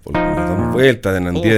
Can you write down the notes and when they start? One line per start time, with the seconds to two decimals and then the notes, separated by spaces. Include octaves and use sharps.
0.15 F3 D#4
0.37 F3
0.59 A#2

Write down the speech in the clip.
nos damos vueltas en un día Oh.